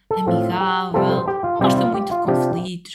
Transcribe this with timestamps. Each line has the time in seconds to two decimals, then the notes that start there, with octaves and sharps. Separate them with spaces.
0.11 A4
0.27 A2 F3 C4 F4
0.61 G4
0.94 C3 G3 C4 F4 A4
1.10 C5
1.28 G4
1.44 F4
1.61 C3 G3 C4 F4 G4
1.78 F4
1.94 G4
2.11 F4
2.28 C3 F3 D4 F4 G4